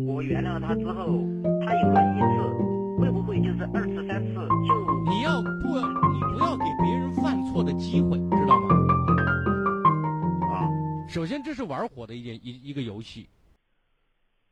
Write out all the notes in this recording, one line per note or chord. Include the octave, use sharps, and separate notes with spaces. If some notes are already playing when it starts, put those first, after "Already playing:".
Already playing: C3
C2
A3
F3
F3 D#5
F5
G2
G5
A#2 A#5
G3
A#1
A#1
G3
A2
A1 C6
C6
A1 C6
A#5
F3 F6
F6
C4
D6
D6
G1 C6
D#6
C4 C6
A5
F2 A#5
C4
F2
F2
G3 A#5
C6
F1 D6
D6
F1 D#6
G6
F6
G3 D#6
D6
D#3 C6
A#5
F2 A#5
A#5
D#3 A5